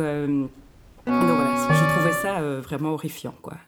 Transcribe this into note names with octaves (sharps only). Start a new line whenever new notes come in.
B2 B3 C#4
D#3 D5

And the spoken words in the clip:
Euh, donc voilà, je trouvais ça euh, vraiment horrifiant, quoi.